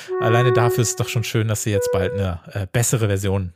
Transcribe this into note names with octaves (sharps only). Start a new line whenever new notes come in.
F#4
B4